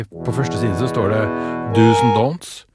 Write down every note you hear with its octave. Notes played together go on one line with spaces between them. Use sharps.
E2 B2
A#4 G#5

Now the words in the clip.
På første side så står det 'do's and don'ts'.